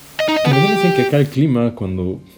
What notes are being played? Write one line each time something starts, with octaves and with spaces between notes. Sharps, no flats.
D#5
D#4
D#5
B3
G4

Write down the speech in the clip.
Imagínense que acá el clima, cuando...